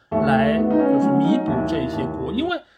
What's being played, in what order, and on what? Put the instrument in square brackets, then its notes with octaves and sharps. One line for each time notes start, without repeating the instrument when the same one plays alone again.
[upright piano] D#2 A3
D#3 B3
D#4
C#4
F#3 C#4
D#4
D#2 E4
D#2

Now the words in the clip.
来，就是弥补这些锅。因为